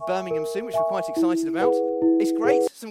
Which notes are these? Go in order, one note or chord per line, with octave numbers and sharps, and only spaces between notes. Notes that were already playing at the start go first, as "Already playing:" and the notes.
Already playing: A#4 E5 G#5 C#6
A#4
E5 G#5 C#6
E4
G#4 B4 F#5
E4
G#4 B4 F#5